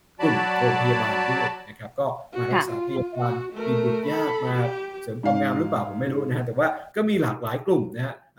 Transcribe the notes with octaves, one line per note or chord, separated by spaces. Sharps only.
F#3 F#4 D5 A5 B5
F#4
F4
F#4
A3 A#4
A4 B5
G4
G#2 F5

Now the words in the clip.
กลุ่มโรงพยาบาลด้วยนะครับ ก็มารักษาพยาบาลมีบุตรยากมาเสริมความงามหรือเปล่าผมไม่รู้นะฮะแต่ว่าก็มีหลากหลายกลุ่มนะฮะ